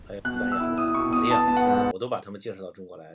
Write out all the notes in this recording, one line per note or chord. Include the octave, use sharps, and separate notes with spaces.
B2 F#6
B2
E6
E4
E4 D#6
B2 C#6
B2 D#6
B3 A5
B3
F#5
G#2